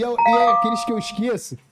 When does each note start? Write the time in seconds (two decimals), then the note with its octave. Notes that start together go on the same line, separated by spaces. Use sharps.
0.18 A#5
0.26 F5
0.33 D#6
0.40 F5
0.47 D6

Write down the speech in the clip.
eu, e é aqueles que eu esqueço,